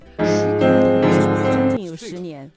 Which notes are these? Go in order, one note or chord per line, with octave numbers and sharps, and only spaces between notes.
G#2 F3 G#3
F3 G#3 C4
G#2 D3 F3
C4